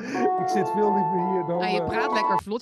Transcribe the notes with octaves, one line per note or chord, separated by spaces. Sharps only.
F#3 F#4
F5
A3 F4
A5
F#3 A5
A3 F4 B5
F#3
A3 F4
C#6
B5
A5